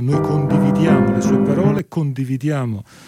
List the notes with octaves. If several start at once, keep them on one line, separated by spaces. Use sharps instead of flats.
G1 G2 D#3 G4
G1 G2 D#3
G#1 G#2 G3 C4 F4
G#1 G#2 G3 C4
D3